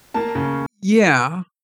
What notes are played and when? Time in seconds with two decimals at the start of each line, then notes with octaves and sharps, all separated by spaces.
0.14 A#3 A5
0.35 C#3